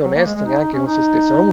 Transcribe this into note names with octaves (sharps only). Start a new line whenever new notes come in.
F#3
A#3
G#3
G#3
D#4
D#4
C#4
D#4